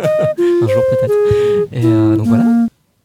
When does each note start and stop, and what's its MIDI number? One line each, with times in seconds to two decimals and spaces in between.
0.04 0.31 75
0.38 0.65 65
0.67 1.07 72
1.08 1.63 68
1.82 2.17 64
2.24 2.64 58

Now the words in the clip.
un jour peut-être. Et donc voilà.